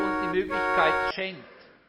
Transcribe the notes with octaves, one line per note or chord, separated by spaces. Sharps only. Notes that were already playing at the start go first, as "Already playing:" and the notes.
Already playing: D#4 F#4 A#4 C#5
F#4 A#4 C#5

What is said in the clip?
uns die Möglichkeit schenkt,